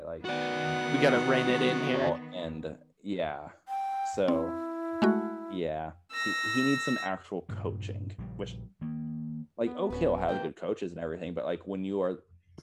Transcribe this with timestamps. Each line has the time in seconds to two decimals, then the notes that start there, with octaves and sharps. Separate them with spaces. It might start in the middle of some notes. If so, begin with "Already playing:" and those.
0.25 D#3 B3 F#4 D5 F#5
3.68 G5
4.28 C4 E4
5.02 G#3 A3 F#4
6.12 E6 A#6
7.49 G2 A#2 C#3
8.18 A#1 C#3 G3
8.81 D#3 A#3
9.67 B3
9.90 D1 C#4 F#4 B4
10.29 C3 E3 A#3 G5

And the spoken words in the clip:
Like we got to rein it in here. and yeah, so yeah, he he needs some actual coaching, which like Oak Hill has good coaches and everything, but like when you are